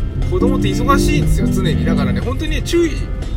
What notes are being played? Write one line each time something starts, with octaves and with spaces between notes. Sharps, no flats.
C3
G3 D4 F4
C3
G3 D4 F4
D#3
G3 B3
D#3
G3 B3